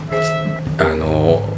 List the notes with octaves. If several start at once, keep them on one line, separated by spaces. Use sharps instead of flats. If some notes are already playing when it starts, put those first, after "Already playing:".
E5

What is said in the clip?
あの